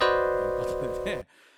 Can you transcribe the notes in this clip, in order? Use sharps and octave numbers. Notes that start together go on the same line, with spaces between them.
F#4 B4 C5 D5 D#5